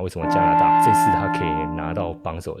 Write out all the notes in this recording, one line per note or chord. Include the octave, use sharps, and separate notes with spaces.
E3 D4 F4 A5